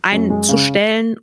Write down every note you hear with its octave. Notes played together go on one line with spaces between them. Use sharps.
F#2
G#3
C#3